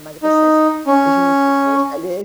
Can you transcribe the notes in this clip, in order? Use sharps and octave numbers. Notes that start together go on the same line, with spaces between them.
D#4
C#4